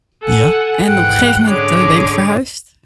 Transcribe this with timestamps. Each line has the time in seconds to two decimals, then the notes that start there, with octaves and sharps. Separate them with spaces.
0.23 A4 F#5 G#5
0.87 G#2 E3 F#5 G5
1.45 G#2 D3 C#4 G#4 C#5 D6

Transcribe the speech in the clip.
Ja? En op een gegeven moment eh, ben ik verhuisd